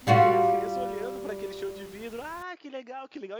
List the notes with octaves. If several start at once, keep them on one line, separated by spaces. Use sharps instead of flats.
G3 F4 F#4